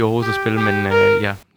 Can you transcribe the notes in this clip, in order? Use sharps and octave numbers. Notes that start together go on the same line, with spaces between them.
G4
G4
A#4